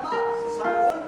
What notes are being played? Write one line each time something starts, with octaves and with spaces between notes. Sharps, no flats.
A#4
F4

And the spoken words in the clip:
نما صلوا